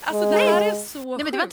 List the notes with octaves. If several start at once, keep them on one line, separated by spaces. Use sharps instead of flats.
G#3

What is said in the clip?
Alltså det här är så Nej, men det var sjukt.